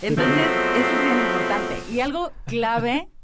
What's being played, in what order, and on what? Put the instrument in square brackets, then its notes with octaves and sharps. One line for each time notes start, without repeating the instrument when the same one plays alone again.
[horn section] F3 F#3 G#3 A3 B3 C4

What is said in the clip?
Entonces, eso es bien importante. Y algo clave